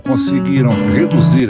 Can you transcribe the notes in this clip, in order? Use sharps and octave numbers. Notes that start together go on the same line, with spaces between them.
C#4
F#3
C#3
G#3 A#3 D4 B4
C#3 E3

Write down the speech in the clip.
conseguiram reduzir